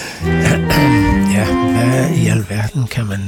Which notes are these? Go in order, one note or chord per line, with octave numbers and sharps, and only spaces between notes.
E2 G4
D4 A#4
G3
C4 F4
E3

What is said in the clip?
ja, hvad i alverden kan man...